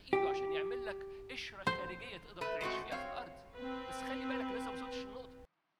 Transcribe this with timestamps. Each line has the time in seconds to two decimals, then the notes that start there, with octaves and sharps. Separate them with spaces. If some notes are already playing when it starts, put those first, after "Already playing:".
0.13 G4
1.67 C5
2.41 A3 B4 E5
2.61 G#3 A3 C4 F#4
2.91 C4 C#5 F5
3.55 C4 B4